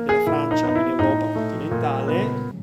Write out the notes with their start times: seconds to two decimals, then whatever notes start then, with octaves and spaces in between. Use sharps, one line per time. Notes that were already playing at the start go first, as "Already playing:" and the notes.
Already playing: A#3
0.09 G#4
0.26 A#2 E4
0.51 D#4
0.63 B3 D#4
0.75 E4
0.99 A2 D#4
1.35 A3
1.71 A#2
2.08 B3